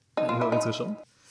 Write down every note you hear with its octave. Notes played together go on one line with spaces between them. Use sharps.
D#4
F4
E4
D#4